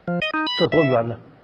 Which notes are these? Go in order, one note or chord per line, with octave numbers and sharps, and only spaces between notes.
F3
D#5
D#4
B5
E5